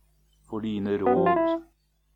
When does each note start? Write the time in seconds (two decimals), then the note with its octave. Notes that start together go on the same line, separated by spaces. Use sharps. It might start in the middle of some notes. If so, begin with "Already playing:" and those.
1.06 B3
1.16 F3
1.26 F4
1.36 E4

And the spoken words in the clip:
for dine råd,